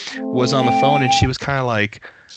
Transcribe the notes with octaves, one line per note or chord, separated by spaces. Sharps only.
A3 C4
G5